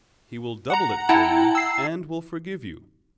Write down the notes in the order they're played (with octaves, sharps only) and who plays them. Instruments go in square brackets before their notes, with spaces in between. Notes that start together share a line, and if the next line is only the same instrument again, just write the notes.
[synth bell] F#5 A#5
E4 F#5 G5 A5 A#5
E6 C7